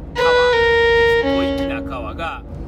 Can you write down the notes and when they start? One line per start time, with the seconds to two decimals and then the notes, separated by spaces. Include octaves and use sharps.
0.17 B4
0.53 A#4
1.24 C#4